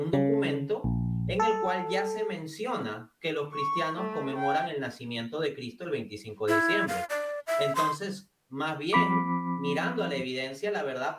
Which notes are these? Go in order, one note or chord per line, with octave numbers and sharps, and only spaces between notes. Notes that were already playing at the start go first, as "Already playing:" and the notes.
C#3
A#1
A4
C#6
A3
G5
E4
F5
D5
E5
C6
F3 C4 B5 D6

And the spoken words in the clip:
un documento en el cual ya se menciona que los cristianos conmemoran el nacimiento de Cristo el 25 de diciembre. Entonces, más bien, mirando a la evidencia, la verdad